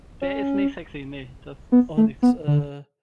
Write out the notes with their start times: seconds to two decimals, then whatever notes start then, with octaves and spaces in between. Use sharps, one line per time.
0.21 C#4
1.72 B3
1.97 A3
2.22 B3
2.47 D3